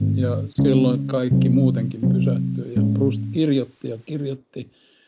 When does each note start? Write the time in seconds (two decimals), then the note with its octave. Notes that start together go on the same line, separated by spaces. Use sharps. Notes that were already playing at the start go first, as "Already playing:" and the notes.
Already playing: G#2 D#3 A3 C4
0.58 C#3 G#3 C#4
1.31 C3 F#3 C4
2.03 C3 F#3 C4
2.76 A2 G#3 C#4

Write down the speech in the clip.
Ja silloin kaikki muutenkin pysähtyi ja Prust kirjoitti ja kirjoitti.